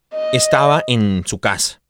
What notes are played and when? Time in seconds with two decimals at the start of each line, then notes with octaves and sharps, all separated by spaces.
0.14 D#5